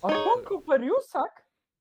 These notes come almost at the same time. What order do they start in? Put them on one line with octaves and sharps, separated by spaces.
D#4 C#5 G#4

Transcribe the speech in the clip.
Atom koparıyorsak